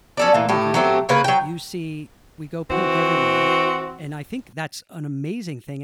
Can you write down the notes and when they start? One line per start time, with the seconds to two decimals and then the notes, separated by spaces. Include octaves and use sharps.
0.17 C#4 A4 D5
0.34 A#2 E3
0.49 A2 A3 G4
0.74 F#3 A3 C4 G4
1.09 C#3 A#3 B4
1.24 F#3 G5
2.71 E3 C4 F#4